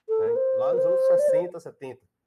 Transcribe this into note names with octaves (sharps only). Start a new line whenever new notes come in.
A4
A#4
C5
A#4
C5
D5
C5